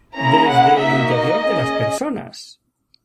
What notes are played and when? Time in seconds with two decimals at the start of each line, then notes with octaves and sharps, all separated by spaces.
0.17 A#3 C#4 E4 G#4 A#5
0.49 F#5
0.81 A#3 D#4 F#4 E5
1.14 D#5
1.45 C#4 G#4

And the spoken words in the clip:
desde el interior de las personas.